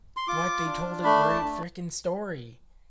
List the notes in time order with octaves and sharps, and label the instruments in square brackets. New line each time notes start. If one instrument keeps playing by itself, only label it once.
[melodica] C6
F4 D6
D4
A3 B5
A5
A3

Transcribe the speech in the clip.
But they told a great freaking story.